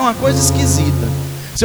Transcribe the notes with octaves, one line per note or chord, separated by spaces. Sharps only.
F2 C#3